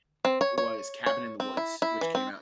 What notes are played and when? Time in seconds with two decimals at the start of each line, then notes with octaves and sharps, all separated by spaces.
0.25 C4
0.41 C#5
0.58 C#5
1.06 C#5
1.40 C4
1.57 E4
1.82 E4
2.01 E3
2.15 C4